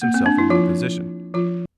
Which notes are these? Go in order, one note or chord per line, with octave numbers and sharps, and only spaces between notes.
A#3
C4
D4
E4
F3 F4
F3 F4